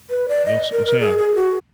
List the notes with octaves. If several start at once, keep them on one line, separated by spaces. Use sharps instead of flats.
B4
D5
D#5
A#4
A#4
G#4
G#4
F#4